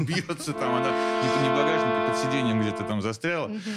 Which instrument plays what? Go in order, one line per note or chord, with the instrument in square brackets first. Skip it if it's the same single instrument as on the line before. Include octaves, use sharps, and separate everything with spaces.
[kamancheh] A3 F4